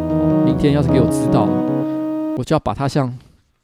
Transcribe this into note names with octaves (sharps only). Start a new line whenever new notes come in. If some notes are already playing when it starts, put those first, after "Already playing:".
Already playing: E2 D#4
D#3
F#3
E2
E2
C#3 D#4
C#3
F#3
B3
C#3